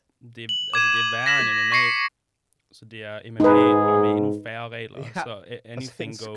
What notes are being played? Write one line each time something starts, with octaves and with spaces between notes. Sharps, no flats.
F#7
D6 G#6 D#7 E7
D6 F#7
A#6 B6 E7 F#7
C#6 A#6 C7 C#7
G#2 D#4 G#4 B4